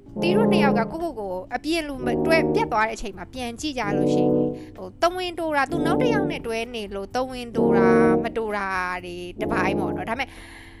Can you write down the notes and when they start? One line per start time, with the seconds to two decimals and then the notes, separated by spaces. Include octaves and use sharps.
0.17 D3 F3 G#3
2.00 D#2 D#3 A#3 D4 F#4
3.85 D3 F#3 B3 D#4 F#4
5.69 D#2 D3 F3 B3 D4
7.53 F2 D#3 F#3 A#3 D#4
9.37 F2 D#3 G#3 D4 F4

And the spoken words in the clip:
တီးတို့နှစ်ယောက်ကကိုကိုကိုအပြင်းလူတွဲပြတ်သွားတဲ့အချိန်မှာပြန်ကြည့်ကြလို့ရှိရင်ဟိုတဝင်းတိုးတာသူနောက်တစ်ယောက်နဲ့တွဲနေလို့တဝင်းတိုးတာမတိုးတာတွေတပိုင်းပေါ့နော်ဒါပေမဲ့